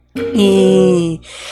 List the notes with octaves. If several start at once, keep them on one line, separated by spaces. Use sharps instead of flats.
F#2 A#4
B3
B4
D3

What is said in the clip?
E